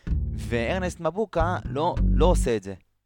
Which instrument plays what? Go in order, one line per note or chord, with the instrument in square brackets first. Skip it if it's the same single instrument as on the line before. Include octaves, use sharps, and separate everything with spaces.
[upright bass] A1 D2
G#2
B2
G1 F#3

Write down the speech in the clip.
וארנסט מבוקה לא, לא עושה את זה.